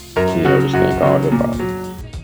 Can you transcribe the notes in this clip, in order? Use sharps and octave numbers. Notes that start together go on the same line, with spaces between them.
F#2 A#4
C#3 F#3 F#4
F#2 F#4
C#3 F#3
A#2
F#3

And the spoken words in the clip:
you know this thing called hip hop.